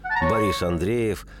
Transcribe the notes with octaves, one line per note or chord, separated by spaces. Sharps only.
F#5
A5
A#5
C#5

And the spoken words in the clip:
Борис Андреев,